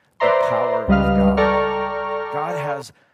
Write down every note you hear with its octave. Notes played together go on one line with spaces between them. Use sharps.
B4 C5 D5 E5 A#5 C6
C#2 G3 B4 D#5 F5 F6
A4 D5 G5 A#5 C#6 F6